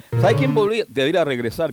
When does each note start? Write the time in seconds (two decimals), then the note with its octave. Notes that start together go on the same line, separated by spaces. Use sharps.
0.12 A#2
0.23 C#3
0.33 D3